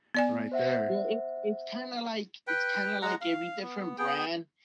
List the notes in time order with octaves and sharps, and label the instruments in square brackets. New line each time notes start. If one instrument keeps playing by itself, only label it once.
[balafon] B3 D5 G#5
[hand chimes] C5 E5 F#5
[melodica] B4 G5
G#3 F#5 A#5
F5
B3
B3 G#4 G5